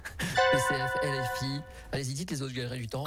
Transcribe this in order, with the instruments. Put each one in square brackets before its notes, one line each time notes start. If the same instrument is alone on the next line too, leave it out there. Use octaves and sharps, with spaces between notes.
[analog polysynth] C5 F#5 B5 F#6 A6